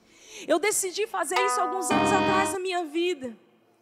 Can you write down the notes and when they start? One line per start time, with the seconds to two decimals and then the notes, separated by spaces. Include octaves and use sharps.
1.36 B3
1.91 C#2 G2 D#4